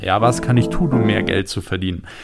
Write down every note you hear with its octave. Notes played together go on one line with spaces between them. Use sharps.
F2 E3 A3 E4
F2 E3 A3
G2 E3 A3 C4 F4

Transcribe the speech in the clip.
Ja, was kann ich tun, um mehr Geld zu verdienen?